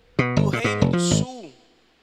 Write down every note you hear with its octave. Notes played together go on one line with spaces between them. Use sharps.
B2
G1
A#2
G#2
F1
F3
G#1